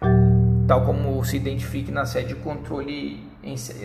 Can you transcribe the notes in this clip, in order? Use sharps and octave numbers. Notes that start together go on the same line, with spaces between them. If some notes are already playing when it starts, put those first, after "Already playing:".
D#2 A#2 F#3 G4 E5 A6